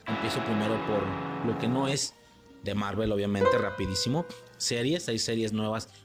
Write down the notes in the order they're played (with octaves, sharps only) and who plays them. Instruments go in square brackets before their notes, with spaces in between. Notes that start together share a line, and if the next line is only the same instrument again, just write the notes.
[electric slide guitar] C#3 E3 F#3 E4
[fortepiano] B4 C5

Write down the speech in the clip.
Empiezo primero por lo que no es de Marvel, obviamente, rapidísimo. Series, hay series nuevas.